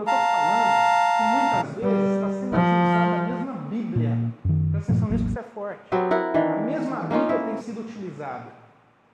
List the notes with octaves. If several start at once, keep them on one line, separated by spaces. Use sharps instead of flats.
F5 A5 A#5
G3
F3
A#2 A#3
F#2 D#3
G2 A#2 F3 A3
E1 A1 F#3 A#3
F#3 B3 C4 G4
E4 A#4 F#5
D#3 E3 D4
A#3 C#4 D#4 F4
E4